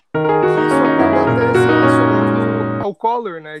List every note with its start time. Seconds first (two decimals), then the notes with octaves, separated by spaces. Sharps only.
0.14 D#3 A#4
0.24 A#4
0.29 G#4
0.43 D#3 F#4
0.57 D#4
0.71 A#3 C#4
0.85 D#4
0.98 F#2 E4
1.13 G#4
1.27 A#2 A#4
1.41 A#4
1.55 A#2 F#4
1.69 D#4
1.82 A#2 C#4
2.10 G#3